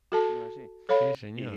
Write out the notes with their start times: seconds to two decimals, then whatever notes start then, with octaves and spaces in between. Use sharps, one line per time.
0.12 F#4 A4 A5
0.89 A4 C#5 F5 B5